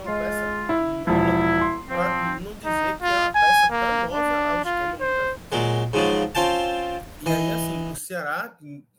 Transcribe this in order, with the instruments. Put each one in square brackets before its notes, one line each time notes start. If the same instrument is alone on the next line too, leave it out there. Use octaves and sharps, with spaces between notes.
[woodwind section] G#3 F4
[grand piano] E4
[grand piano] E1 F3 [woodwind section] E4
[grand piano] C6
[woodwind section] F3 C4
[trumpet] D#4
F4
G#5
A#3
D4
F4
C5
[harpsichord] A#2 F#3 G#3
G#2 C#3 F3 F#3
C4 C#4 F4 G5 A5
E3 D#5